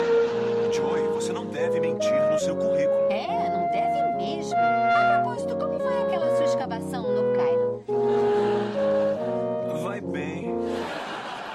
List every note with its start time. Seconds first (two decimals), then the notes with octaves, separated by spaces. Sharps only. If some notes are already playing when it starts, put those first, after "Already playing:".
Already playing: F2 F3 A#3 A#4
0.30 A#2 F3 G#3 A#4
0.72 F#2 D#3 G#3
1.15 G#2 F3 A#3
1.56 A#2 G#3 B4
1.98 G#2 F#3 A#3 D#5
2.40 F#2 C#3 F#3 C#5
2.83 A#2 G#3
3.25 F#2 C#3 F3 G#3 F5
3.68 F2 D#3 A#3
4.10 F2 C#3 G#3
4.52 B2 A#3 F5
4.93 B2
4.99 G#3
5.36 F#2 D#3 A#3 C#5
5.78 F#2 F3 G#3 C#5
6.20 B2 A#3 C#5
6.63 F#2 D#3 F#3
7.04 B2 G#3 B4
7.47 A#2 G#3
7.89 B2 A#3 G#4
8.32 A#2 G#3
8.74 G#2 D#3 G#3 C#5
9.15 B2 F#3 A#3 D#5
9.58 B2 F#3 A#3
10.00 F#2 C#3 F3
10.42 F2 F3 A#3